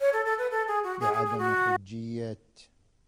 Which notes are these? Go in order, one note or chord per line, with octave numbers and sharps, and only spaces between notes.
C#5
A4
A4
B4
A4
G#4
F#4
G#4
G#4
G#4
F#4